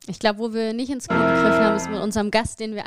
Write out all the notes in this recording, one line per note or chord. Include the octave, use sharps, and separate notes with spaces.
F2 C3 E4 A#4 E5